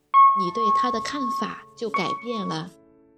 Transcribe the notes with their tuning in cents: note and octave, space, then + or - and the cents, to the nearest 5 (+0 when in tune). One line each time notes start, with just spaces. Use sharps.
C#6 -25
C#6 +10